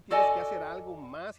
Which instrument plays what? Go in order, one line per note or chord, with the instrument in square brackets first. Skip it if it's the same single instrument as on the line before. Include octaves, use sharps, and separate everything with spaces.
[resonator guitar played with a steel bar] F#4 A4 D5 D#5 G#5